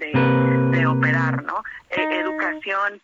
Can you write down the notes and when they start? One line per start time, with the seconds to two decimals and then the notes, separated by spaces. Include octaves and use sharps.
0.14 C3 A#3 B4
1.97 D#4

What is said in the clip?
de de operar, ¿no? E, educación,